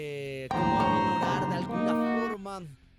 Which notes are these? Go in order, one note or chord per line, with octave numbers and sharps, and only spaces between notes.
D#1 A#1 A2 C5 G5 A#5
A1 G2 C#5
F#1 B1 C3 D4
A#3 D#4 D6
F#4